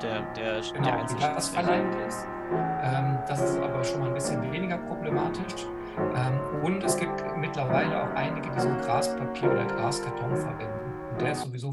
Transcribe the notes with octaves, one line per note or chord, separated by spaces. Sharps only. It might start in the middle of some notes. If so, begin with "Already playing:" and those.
Already playing: B1 A#2 F3
F#1 F#2 D#3
B1 A#2 G3 C4 D#4
E2 C#3 E3 A3
C3 F3 G#3 C#4
C3 D#3 G3 A#3 D4
A2 F3 G#3 B3 D#4
G#2 D#3 F#3 A3 C4
D3 G3 C4 E4 G4
G1 F#2 D#3 G3 A#3
D#3 F#3 A#3 C#4 F#4
D3 G3 C4 F4 A#4
D#2 D#3 F#3
E2 B2 G#3 B3 D#4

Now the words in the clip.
der, der, genau, der wie das verleimt ist. Ähm, das ist aber schon mal ein bisschen weniger problematisch. Ähm, und es gibt mittlerweile auch einige, die so Graspapier oder Graskarton verwenden. Und der ist sowieso